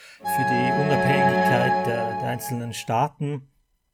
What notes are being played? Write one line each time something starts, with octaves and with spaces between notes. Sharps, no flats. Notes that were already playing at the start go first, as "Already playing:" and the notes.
G2 F#3 A3 G#5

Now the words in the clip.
für die Unabhängigkeit der, der einzelnen Staaten,